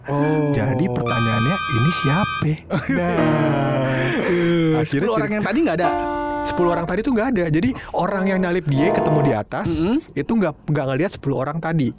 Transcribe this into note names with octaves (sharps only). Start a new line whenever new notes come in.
C#4 D4 G#6 D7
D6 D#6 G6
A#2 D#4
D4 F4 F5 D6
G#3
B2 D#3 G#3 A3 D#4 F4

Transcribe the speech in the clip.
Oh. Jadi pertanyaannya ini siapa? Nah, Eh, 10 orang yang tadi nggak ada. 10 orang tadi tuh nggak ada. Jadi orang yang nyalip dia ketemu di atas itu nggak nggak ngelihat 10 orang tadi.